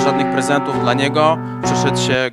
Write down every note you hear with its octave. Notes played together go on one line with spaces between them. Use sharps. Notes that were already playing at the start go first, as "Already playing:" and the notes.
Already playing: C3 F#3 G4
B2 G3 A4
B2 F#3